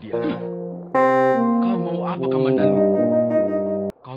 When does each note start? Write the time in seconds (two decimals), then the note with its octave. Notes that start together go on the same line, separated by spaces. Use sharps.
0.13 A#2 F3
0.94 C3 C4
1.35 A#3
1.76 F3
2.18 C3
2.58 G2 D#4
2.76 D#4
2.94 D#4
2.98 A#2
3.11 D#4
3.30 D#4
3.39 G2
3.48 D#4
3.66 D#4